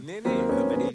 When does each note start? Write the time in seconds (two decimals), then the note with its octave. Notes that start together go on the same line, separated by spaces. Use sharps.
0.25 D#2 D#3 F#3 A#3 C4
0.49 B3 C#4
0.73 D#3 B3 C#4